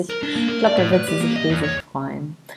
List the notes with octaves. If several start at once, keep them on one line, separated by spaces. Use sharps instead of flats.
A#4
D4
A#3
A#4
D5
A2
B4
G4
A#3
D#5
E2
C#5